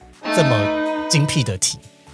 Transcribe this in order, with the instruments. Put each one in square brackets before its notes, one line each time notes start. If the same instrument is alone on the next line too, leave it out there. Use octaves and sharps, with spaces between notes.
[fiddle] A3 A5 [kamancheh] D#4
[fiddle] B4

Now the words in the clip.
这么精辟的提。